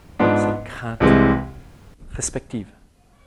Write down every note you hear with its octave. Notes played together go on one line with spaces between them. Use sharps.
G#2 F3 B3 D4
C2 C3 E3 G#3